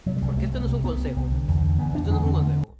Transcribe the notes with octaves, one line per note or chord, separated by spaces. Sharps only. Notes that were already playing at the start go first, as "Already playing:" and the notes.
C3 F#3
G3
C2
G3
C3 A3
C2
C3
C2 B3
C3
C2
D3
E2
D3
E2 B3
D3 D4
E2 D4
D3 C4
A3